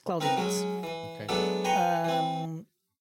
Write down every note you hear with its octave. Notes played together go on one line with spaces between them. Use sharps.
C4 D#4 A#4 B4 A#5
F#3 G#3 C#4
E3
F#3 G#3 B3 D4 E4 A4
B4 G5 G#5 A#5 C6 C#6
E3 C4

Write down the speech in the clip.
Cloudinit. Ok. Um,